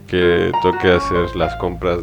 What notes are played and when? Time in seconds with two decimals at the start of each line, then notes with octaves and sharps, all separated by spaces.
0.21 F4
0.53 A#5
0.73 F#4
0.94 C#4
1.15 C5
1.43 F5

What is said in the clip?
que toque hacer las compras